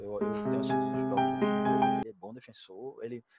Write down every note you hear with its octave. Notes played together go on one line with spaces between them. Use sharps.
G#3
C3
C3 G#5
C3
C3 G5
G#3
C3 G#5
G5